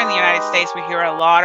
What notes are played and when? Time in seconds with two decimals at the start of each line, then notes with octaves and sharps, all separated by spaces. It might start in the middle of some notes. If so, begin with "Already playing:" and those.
Already playing: G#3 D#4 G4 B4 D#5
0.60 G4 A#4 C#5 G#5